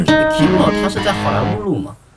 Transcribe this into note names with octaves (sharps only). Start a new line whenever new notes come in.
D#4
F#2 D#3
G#3
G#2 B5